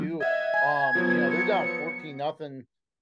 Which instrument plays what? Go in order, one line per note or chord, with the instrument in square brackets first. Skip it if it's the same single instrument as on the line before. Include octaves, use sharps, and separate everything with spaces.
[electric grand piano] D#5 E5 F#5 [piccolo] G#6
[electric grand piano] G#5
F3 F#3 B3
[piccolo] C#7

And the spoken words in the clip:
too. Um, you know, they're down 14 nothing